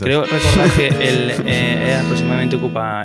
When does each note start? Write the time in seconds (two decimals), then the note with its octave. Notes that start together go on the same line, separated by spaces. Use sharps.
0.24 D#4 B4 C5
0.91 D3 A#3 G#4
1.42 E2 A3 B3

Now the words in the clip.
dos. Creo recordar que el, eh, aproximadamente ocupa